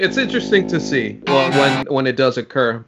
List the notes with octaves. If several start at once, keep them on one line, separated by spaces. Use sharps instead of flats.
G#1
F3 F4 F#4
D2 C3 E5 F#5 G5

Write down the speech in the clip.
It's interesting to see well, when when it does occur.